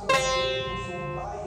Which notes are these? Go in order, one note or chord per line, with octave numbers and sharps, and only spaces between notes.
C4 C5